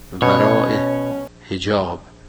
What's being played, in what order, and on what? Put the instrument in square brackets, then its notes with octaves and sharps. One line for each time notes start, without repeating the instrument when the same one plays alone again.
[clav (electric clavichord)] B2 [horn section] C#4 [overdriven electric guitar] C#5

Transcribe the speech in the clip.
ورای حجاب